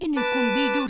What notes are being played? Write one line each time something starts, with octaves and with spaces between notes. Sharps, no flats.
B4 A5 D6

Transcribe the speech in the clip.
إنه يكون بي دور